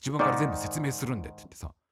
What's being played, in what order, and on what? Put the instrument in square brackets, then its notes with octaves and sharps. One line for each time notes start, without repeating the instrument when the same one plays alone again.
[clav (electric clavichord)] G#2 D#3 [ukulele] D#4 D5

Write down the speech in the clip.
自分から全部説明するんで」って言ってさ。